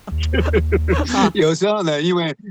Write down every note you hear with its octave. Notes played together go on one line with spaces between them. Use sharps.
D#2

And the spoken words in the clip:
有时候呢，因为